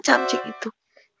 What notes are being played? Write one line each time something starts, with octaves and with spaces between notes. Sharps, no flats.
F#4 C5 D5 E5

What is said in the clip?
camcing itu